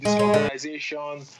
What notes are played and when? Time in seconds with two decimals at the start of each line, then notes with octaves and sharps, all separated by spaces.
0.05 G#3
0.19 G#3
0.34 D3